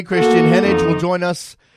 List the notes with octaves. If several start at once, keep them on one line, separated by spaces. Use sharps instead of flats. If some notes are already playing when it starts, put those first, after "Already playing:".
A#3 F#4 A4
F2 D#4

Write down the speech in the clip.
Kristan Heneage will join us